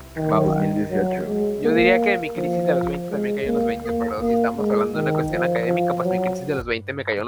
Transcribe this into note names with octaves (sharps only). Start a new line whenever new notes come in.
D#3
F#3
G#3
A#3
F3
G#3
A#3
A#3
A#3
G#3
D#3
F3
F3
F#3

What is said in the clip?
Va, va. 2018, güey. Yo diría que mi crisis de los 20 también cayó en los 20, pero si estamos hablando de una cuestión académica, pues mi crisis de los 20 me cayó en